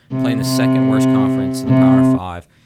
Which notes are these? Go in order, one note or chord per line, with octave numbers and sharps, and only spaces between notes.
C3
C3
C3